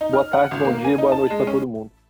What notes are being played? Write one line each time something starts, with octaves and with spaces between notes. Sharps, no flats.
D#4
F6
F#5
G#1
A#3
G#5
D#4
A5
G#3
C#4